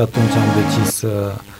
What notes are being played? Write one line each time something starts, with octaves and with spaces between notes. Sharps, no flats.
G#2 D#3 A#3 C#4 G#5